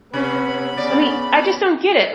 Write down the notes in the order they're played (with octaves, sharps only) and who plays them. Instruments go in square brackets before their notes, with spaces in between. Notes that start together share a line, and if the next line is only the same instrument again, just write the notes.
[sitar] C3 C#4 [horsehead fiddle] B3 [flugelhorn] B4 [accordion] B5
[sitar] C#3 D5 [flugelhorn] C#4